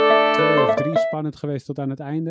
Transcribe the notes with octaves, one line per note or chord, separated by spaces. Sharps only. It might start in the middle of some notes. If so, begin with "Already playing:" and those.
Already playing: A3 D4 A4 D5
E5
B4
C5
E5
D5
E5